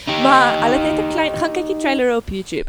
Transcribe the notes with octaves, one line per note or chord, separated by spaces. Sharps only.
D#4 G4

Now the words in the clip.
maar hulle het net 'n klein gaan kyk die trailer op YouTube.